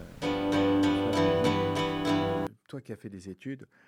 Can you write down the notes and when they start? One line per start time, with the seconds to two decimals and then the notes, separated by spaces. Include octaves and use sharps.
0.22 G2 F3 B3 D4
0.52 G2 F3 B3 D4
0.83 G2 F3 B3 D4
1.13 G2 E3 B3 E4
1.44 G2 E3 B3 E4
1.75 G2 E3 B3 E4
2.05 G2 E3 B3 E4